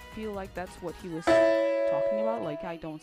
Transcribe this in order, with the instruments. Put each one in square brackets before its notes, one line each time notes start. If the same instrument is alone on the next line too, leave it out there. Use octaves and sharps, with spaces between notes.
[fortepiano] E4 [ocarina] C#5 [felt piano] E5 A6